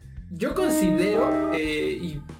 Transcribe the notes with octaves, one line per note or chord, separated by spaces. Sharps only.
D#4
D#4 G4 G#4 E5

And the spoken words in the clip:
Yo considero, eh, y